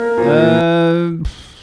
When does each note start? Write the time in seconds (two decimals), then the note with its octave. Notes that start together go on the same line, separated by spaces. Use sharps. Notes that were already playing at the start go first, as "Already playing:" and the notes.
Already playing: A#3 A#4
0.18 A#2 F3